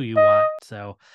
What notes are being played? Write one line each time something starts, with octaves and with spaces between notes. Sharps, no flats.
D#5